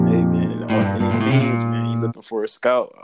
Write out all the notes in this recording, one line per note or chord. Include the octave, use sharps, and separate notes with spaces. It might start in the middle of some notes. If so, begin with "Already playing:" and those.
Already playing: F2 A#2 F3 A#3 D#4 G4
A2
G2
G2
A#2
A2
C3
A#2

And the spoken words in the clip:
hey man, any teams, man, you looking for a scout?